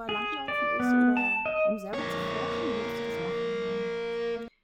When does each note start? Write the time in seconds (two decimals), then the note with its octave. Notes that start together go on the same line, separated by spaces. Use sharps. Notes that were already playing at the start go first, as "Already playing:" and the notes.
0.09 G#4
0.48 D5
0.80 B3
1.17 A5
1.46 D#5
1.94 A#3 C#5